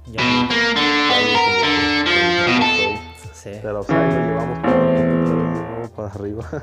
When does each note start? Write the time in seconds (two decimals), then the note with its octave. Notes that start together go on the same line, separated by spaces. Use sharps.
0.18 B2
0.50 A#3
0.76 D3
1.10 B3
1.35 A#4
1.63 D3
2.06 F3
2.47 B2
2.62 A4
3.89 C#3 E3
4.64 A1 E2 C4